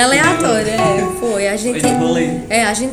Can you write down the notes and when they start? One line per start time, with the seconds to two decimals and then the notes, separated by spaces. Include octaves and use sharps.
0.24 E4
0.78 F#4
1.84 B3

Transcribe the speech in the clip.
aleatório. É, foi. A gente. Foi. É, a gente,